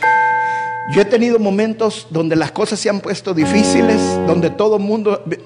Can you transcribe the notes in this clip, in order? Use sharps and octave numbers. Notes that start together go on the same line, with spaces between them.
B4 A5 G6 C7
F#2 C#4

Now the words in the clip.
Yo he tenido momentos donde las cosas se han puesto difíciles, donde todo el mundo